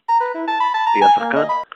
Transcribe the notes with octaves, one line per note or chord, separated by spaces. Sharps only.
A#5
B4
E4
A5
B5
A5
A#5
G#5
A#3
D#5
B5